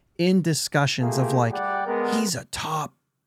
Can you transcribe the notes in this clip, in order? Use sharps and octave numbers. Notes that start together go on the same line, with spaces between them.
A3 A#3 F4 G4 G#4
G3 D5 F#5 G5
G#3 B3 A#4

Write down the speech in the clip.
in discussions of like, he's a top